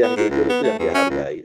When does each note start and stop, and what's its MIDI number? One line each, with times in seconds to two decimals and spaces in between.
0.02 0.16 59
0.16 0.29 44
0.30 0.47 37
0.49 0.61 59
0.63 0.77 57
0.79 0.91 40
0.94 1.10 61
1.10 1.21 37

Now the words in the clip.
yang jujur itu yang dihargai